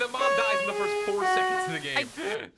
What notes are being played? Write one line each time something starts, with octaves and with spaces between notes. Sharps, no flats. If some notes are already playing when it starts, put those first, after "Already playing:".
C#5
G#4
F#4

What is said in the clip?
The mom dies in the first four seconds of the game.